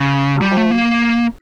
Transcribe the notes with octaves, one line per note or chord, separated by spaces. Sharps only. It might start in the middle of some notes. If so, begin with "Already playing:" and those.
Already playing: C#3
G3
A3
A#3